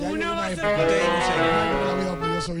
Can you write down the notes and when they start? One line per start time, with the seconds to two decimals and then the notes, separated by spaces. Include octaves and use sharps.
0.62 G#3
0.78 E3
1.00 F3
1.19 F#3
1.35 E3
1.69 C#3
2.21 A4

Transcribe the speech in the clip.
Ya hay una época, Usted es inocente. una época en la vida donde yo soy